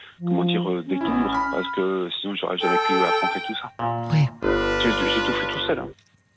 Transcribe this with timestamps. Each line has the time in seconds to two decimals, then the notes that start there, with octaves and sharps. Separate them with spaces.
0.19 F3
0.86 C#4
1.01 A1 E4
1.33 B5 F6
2.61 A4 G5
3.79 A#2
4.43 G1 D4 F4 B4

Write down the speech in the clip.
comment dire d'équilibre parce que sinon j'aurais jamais pu affronter tout ça. oui. J'ai tout fait tout seul. Hein.